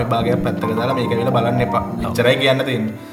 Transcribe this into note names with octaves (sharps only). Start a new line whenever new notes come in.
G2 F3
C6
C6
C6
G2 G3 A#5
G5
F5
D#5
F5
A#5
A#2 F3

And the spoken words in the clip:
විභාගයක් පැත්තක දාලා මේක වෙල බලන්න එපා. එච්චරයි කියන්න තියෙන්නේ.